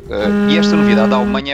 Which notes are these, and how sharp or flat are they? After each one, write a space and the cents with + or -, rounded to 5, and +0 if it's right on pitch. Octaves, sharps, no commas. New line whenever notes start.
G#3 -25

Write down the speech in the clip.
Uh, e esta novidade da Alemanha